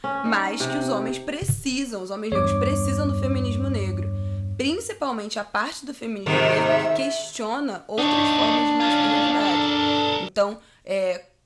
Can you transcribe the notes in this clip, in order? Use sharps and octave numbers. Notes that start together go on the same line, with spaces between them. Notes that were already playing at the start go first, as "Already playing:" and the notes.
C#4
D#4
C3
E2 G2 C#5 D6
G#2 C3 D#3
E5
D4 D#4 C#5
C#4 F4
A4 A#4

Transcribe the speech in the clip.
mas que os homens precisam, os homens negros precisam do feminismo negro. Principalmente a parte do feminismo negro que questiona outras formas de masculinidade. Então, é,